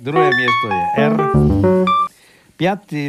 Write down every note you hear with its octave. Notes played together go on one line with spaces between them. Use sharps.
F#4
A6
C#6
G#5
A3
G4
D2
G2
F#3
D6